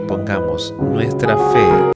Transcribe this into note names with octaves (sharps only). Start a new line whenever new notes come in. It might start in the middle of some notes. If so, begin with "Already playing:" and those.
Already playing: G#2 E3 B4
D#5
B4
C#2 C#3 F#3
G#4
F#4
G#4
C#3 F#3 A#4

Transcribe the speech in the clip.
pongamos nuestra fe